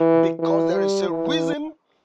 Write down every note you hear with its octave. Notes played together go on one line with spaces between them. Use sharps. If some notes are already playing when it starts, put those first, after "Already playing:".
Already playing: E3
E3
G3
E3